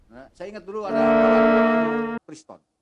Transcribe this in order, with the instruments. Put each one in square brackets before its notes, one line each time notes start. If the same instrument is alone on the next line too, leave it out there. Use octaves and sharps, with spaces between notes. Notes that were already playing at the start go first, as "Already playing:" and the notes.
[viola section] D3 [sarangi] A#3 [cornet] E5